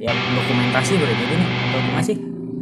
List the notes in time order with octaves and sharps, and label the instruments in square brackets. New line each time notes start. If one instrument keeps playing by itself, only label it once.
[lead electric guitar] B2 G3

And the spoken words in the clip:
Ya dokumentasi berarti Gun ya? Atau ke mana sih?